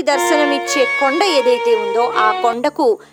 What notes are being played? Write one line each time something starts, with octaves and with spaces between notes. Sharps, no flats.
F4 A#4
C#5
A#4
F#4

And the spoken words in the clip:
దర్శనమిచ్చే కొండ ఏదైతే ఉందో ఆ కొండకు